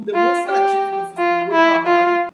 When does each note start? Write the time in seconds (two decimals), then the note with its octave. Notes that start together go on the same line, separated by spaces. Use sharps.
0.14 F4
0.48 G4
1.18 F4
1.52 E4
1.87 F4